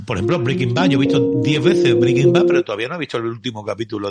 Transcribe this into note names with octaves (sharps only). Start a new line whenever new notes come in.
F4
F#3
C#4
A#4
D#4
F3
B3
F3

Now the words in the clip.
Por ejemplo, Breaking Bad. Yo he visto 10 veces Breaking Bad, pero todavía no he visto el último capítulo